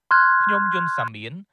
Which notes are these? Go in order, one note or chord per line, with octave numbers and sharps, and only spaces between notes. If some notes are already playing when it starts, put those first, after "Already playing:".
C6 F6 F#6 G#6